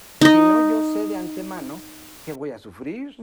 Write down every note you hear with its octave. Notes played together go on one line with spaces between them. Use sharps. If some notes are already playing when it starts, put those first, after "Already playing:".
D#4 D#5